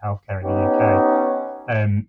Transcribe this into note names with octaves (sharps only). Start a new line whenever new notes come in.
B3 C#4 D#4 G4